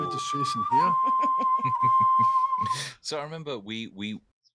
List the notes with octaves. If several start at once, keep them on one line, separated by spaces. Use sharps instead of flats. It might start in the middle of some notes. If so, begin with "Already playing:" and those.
Already playing: D6
A#5
C6
A#5
C6